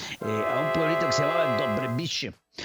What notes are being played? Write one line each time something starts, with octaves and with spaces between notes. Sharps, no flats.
F#4 G#4 C5 D5 E5